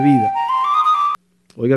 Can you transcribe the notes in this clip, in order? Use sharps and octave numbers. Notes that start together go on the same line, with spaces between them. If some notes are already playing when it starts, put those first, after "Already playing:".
Already playing: G5
A#5
C6
D6
D#6
D#6
D6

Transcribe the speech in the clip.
vida. Oiga